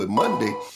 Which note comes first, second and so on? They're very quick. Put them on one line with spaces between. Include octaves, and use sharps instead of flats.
B5 B4 G#5